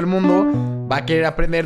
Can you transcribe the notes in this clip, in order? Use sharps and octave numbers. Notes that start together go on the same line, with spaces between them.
D4
B2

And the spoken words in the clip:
el mundo va a querer aprender